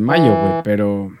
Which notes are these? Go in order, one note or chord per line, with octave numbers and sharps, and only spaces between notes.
E3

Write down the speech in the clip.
mayo, güey, pero